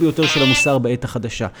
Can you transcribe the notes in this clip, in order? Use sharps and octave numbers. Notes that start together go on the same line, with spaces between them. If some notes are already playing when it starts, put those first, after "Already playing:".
F3
D#3
D4